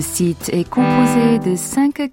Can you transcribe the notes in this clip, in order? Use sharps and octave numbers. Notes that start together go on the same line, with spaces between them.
D#3 G3 B3